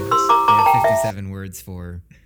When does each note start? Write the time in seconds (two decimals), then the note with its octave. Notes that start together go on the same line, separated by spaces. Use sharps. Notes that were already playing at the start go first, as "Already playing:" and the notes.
Already playing: E4 G4 C5
0.11 C6 E6
0.29 A#5 D6
0.48 A#5 D6
0.59 A5
0.66 G5 A#5
0.84 E5